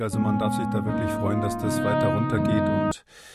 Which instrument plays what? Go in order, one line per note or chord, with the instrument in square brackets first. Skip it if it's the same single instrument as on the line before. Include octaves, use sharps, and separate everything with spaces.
[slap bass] A#2 G#3 B3 [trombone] C#4
[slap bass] G#2 F3 A#3 C#4 [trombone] D#4
[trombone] F4
[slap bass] C#3 F3 B3 [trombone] D#4
[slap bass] F#2 D#3 G#3 B3 [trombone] D#4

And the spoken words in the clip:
Also man darf sich da wirklich freuen, dass das weiter runtergeht. Und